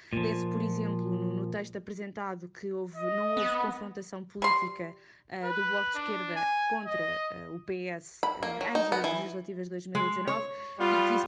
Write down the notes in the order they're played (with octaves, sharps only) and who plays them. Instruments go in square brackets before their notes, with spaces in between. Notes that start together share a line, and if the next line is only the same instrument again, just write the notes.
[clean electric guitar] A#2 F3
[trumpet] D#5
[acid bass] B3
[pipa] G3 C6
[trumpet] B4
D4
G#5
D#5
[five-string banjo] B5
A#3
F#3
D#4
B3
E3
[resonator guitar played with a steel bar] G#3
C#5
[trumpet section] G3 B3 F4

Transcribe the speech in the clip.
Lê-se, por exemplo, no, no, texto apresentado que houve, não houve confrontação política do Bloco de Esquerda contra uh, o PS uh, eh, antes das legislativas de 2019 e que isso